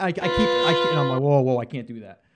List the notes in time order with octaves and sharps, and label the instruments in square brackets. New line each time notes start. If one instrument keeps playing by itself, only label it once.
[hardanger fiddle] F4 B4